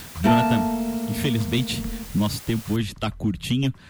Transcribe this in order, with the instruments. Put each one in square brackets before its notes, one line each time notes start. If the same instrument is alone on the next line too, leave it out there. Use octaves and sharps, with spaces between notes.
[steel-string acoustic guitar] A3 A#3 A5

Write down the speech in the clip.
Jonathan, Infelizmente, nosso tempo hoje está curtinho.